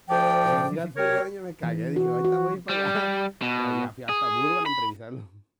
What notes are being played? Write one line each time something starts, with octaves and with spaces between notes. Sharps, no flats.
D2 F3 D5 G5
G4 A#4 C#5
E3
F#4
F#4
G3
B2
G#4
B5